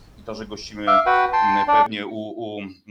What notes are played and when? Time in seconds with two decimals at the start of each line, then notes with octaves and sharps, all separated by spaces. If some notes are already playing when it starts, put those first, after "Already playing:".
0.87 E5 F5 D6
1.06 F#4 B4 F#5 G5
1.33 G5 A5 C6
1.68 D4 D5